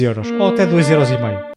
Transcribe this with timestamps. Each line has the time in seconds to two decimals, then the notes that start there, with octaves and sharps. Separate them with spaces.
0.22 A#3
0.80 D4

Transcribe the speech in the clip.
euros ou até 2 euros e meio.